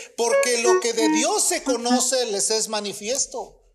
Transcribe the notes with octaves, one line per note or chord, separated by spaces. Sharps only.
C#5
F#4
D#4
C#4
B3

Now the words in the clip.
porque lo que de Dios se conoce les es manifiesto.